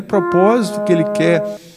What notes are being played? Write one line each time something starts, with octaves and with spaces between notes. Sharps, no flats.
F4
G#3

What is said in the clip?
o propósito que Ele quer